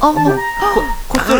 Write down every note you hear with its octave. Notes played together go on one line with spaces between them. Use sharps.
A5
G4
A#5